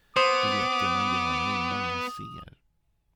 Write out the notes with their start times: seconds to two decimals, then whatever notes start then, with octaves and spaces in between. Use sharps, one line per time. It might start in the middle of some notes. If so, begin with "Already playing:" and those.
0.16 B3 C5 D6 D#6